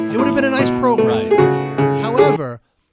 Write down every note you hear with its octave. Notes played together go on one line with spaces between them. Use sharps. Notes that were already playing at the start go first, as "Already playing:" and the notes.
Already playing: A2 E4
A2
B2
A3
G#4
C#3 F#4
C#3
D3 G#4